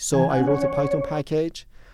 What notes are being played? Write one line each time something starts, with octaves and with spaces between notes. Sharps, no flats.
E3 G#5
F#5
C#4
C#5